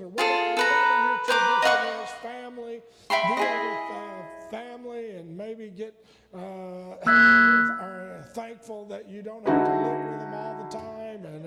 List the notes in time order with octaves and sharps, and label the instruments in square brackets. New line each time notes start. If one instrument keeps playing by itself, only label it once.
[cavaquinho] F4 G#4 A4
A4 B4 A#5
B4 C5 A#5 D6
D#5 F5 F#5 C#6
E5 G5 B5 C6
E4 G#4 D#5
[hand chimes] A#3 E6 F#6 G#6 B6
[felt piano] D3 D#4 E4 F#4 G#4 B4